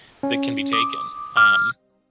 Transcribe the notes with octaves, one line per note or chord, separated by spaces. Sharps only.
C#4
D6 D#6
D6 F6